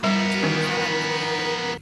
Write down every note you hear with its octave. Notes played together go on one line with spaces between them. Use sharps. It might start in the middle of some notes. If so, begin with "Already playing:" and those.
F3 G3 B3 A#4 E5
D#3 E3